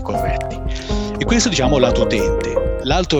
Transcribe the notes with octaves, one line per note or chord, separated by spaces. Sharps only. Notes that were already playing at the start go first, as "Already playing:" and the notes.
Already playing: C4
C3 F5
C3
G#3
C4
G#2 D#5
C5
A#4
G#2 C5
A#4
F3 A#4
C5